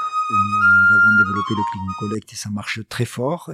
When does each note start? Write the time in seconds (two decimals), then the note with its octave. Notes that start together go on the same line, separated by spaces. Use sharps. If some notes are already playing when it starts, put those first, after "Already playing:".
Already playing: D#6
0.60 F6
1.25 D#6
1.34 C#6
1.45 C6
1.56 A#5
1.88 D#6